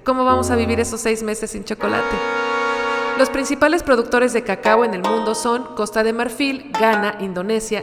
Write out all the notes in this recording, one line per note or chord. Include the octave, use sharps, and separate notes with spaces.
F2 A#3 F#4
B3 C#4 A#4 C#5
F#3
F3 D#4
A4
G#3